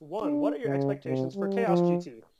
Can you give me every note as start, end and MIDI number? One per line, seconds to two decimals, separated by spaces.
0.23 0.52 62
0.65 0.91 49
1.06 1.25 48
1.35 1.64 55
1.67 1.96 53